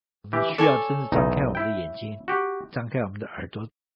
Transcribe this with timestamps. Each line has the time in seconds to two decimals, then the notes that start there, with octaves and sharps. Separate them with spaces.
0.33 E3 G4
0.58 A4 C#5 D5 G#5
1.12 B1 E2 D#4
1.55 E4 G5
2.28 F#4 G4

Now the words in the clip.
我们需要真正张开我们的眼睛。张开我们的耳朵，